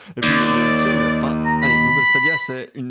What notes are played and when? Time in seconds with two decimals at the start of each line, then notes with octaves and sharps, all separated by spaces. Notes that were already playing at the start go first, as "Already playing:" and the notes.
0.23 D#2 D5
1.45 A#5
1.62 B5